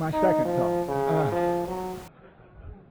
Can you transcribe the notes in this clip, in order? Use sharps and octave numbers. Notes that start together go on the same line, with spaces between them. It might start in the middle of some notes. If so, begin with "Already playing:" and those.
D#4
F3
C#3
F3
F#3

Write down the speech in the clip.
my second talk. Uh,